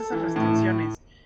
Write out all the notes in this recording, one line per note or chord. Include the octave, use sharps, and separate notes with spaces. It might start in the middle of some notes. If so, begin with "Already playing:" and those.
Already playing: A4
E3
A2